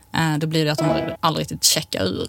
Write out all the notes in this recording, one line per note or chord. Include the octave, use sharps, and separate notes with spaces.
E4
E3
E4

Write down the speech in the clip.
Eh, det blir det att de aldrig riktigt checkar ur.